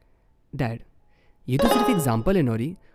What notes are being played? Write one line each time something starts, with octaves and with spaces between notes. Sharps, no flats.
C#5
C5
G#4